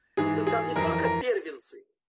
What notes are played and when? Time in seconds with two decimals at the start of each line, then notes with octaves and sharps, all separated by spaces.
0.17 G#2 E3 G#4
0.47 G#4
0.76 F2 E3 A#4
0.92 A#4
1.05 A#4